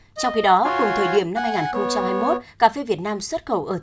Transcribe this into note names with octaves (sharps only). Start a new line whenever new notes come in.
D#5
F4 F#4 C#5 G#5 C6
F#5 G#5 F#6
B3 C#5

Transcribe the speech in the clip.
Trong khi đó, cùng thời điểm năm 2021, cà phê Việt Nam xuất khẩu ở